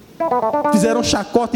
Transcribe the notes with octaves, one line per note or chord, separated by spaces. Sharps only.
E4
B3
A3
D4
D4